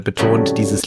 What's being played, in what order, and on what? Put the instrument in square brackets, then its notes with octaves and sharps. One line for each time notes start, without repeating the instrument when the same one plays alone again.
[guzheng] F2 A2 C#3 F#3 G3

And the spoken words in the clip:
betont, dieses